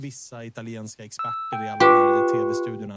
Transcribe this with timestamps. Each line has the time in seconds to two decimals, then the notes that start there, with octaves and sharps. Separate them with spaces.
1.19 E6
1.53 G5
1.80 F4 G4 B4 C#6